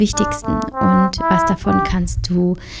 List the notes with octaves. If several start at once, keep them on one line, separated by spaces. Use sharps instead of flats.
D4
A3
C4
E4
G4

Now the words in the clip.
wichtigsten und was davon kannst du